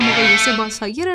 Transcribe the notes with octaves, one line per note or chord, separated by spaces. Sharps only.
B2
C#3
A3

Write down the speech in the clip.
مقایسه با سایر